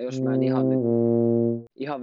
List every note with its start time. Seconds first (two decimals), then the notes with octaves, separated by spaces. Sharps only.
0.10 C3
0.82 A#2